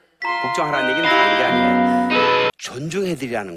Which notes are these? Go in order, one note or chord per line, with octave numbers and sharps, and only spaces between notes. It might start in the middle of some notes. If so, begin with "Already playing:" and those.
F4 A#5 C6 B6
D#4 D#5 G5 F#6
E4 F4 G4 F5 B5 A#6
F#2 C#3 B3
D#4 G#4 A4 B4 A5